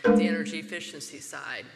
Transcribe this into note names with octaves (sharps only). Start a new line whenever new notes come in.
G#3 A3 D4 A#4 B4